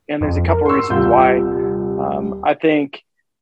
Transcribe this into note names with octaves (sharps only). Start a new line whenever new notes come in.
F2
A#4
C6 C#6 E6
D#1 C2 F4 G6